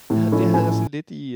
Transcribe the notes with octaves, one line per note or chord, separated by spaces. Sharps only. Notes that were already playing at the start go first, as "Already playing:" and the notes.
A2
F3 A3 C#4 E4
A2 G#5